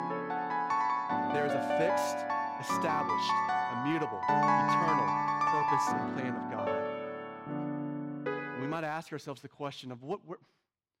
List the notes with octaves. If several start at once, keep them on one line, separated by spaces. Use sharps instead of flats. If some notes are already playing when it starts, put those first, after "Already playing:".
Already playing: C#3 F3 B3 D4 G#5 A5 B5 C#6
A4 C#5
F#5 A5
G#5 B5
A5 C#6
B5
A5 C#6
A2 F#3 B3 D4 F#5 A5
D5 F#5
C#5 F5
D5 F#5
G#5 B5
A5 C#6
A2 F#3 C#4 B5 D6
A5 C#6
B5 D6
A5 C#6
F#5 A5
B5
D3 G#3 D4 F#5 A5
C#6
G#5 B5
A5 C#6
B5 D6
A5 C#6
A5 C#6
D6
A5 C#6
A5
G#5 B5
A2 F#3 B3 D4 F#5 A5
D5
A4 C#5
D3 F3 B3 D4
G#4 B4